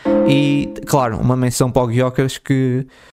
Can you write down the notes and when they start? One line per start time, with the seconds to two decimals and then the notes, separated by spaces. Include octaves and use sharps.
0.05 G#3 D4 E4 C5